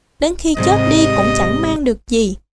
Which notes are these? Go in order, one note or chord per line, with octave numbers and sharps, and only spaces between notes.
G#2 C3 G3 D#5